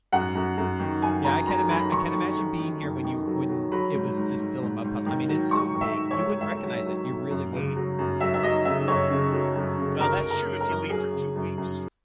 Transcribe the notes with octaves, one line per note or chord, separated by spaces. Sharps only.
F#2 F#5
F#2
F#2
D#3
F#2 G#5
F#2 A#5
F#3 A#5
F#3 B5
D#3 C#6
D#3
F#3
D#3
F#2
D#3
F#3
F#3
F#3 B5
G#2
G#2
G#2
G#2
G#2
D#3
F#3
G#2 C#6
D#3
E5
G#2
C#5
G#2
G#2 E5
F#3
F#3
G#2
F#2
C#3
F#3
F#2
F#3 E5
E5
F#3 D#5
C#3 E5
F#2 C#5
C#3
F#3
F#2
C#3
F#2 A#4
C#3
A#4
F#2
A#4
F#2
F#3 G#4
C#3
F#2
F#2